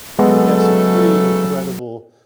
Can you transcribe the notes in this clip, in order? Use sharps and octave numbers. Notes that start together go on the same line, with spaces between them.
C#3 F#3 G#3 A3 B3 A4